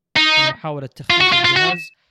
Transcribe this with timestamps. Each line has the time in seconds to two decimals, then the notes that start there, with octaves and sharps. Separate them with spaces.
0.16 D#4
1.10 F4
1.21 F#4
1.32 F4
1.45 F4
1.56 F#4